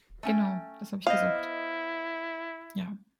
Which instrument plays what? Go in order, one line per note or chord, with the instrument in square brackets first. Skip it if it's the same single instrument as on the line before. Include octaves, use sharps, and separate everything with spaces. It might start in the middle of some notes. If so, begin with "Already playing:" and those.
[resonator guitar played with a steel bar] A3 C#4 G5
[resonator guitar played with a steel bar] B3 C5 D#5 [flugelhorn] E4 [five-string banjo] F5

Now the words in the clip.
Genau, das habe ich gesucht. Ja,